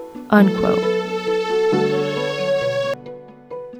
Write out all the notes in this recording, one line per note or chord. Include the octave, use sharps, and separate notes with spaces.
A4
A4
C#5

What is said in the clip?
Unquote.